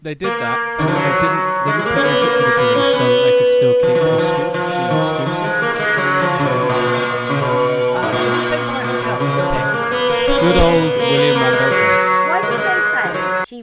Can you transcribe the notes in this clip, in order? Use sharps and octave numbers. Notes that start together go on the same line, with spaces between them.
A#3
D#3
F3
F#3
G#3
G#3
A#3
C#4
B3
A#3
A#3
B3
C#4
B3
F3
F3
D#3
F3
F3
D#3
F3
G#3
A#3
A#3
G#3
F#3
F3
C#3
B2
A#2
C#3
B2
G#2
A#2
A#2
B2
C#3
F3
G#3
A#3
B3
A#3
C#4
B3
A#3
B3
A#3
B3
A#3
G#3
F#3
G#3
A#3
G#3
F3
F#3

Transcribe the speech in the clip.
they did that, and then they didn't. They didn't put her in touch with the police so that they could still keep the scoop and the exclusive. Jesus Christ. Uh, so who's paying for my hotel? You're paying for your hotel. Good old Um, William Randolph Hearst. Why did they say she